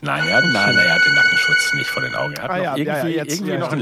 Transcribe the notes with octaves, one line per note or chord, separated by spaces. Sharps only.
F#6 C#7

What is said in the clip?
Nein, er hat, Und nein, schön. er hat den Nackenschutz nicht vor den Augen. Er hat Ah, noch ja, irgendwie, ja, ja, jetzt- irgendwie ja, noch einen.